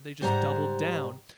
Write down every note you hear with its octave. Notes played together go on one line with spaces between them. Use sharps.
G#2 G3 C5 F#5 A#5